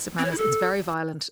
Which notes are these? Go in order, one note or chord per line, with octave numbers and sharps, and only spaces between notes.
C4
C#5
E4
A4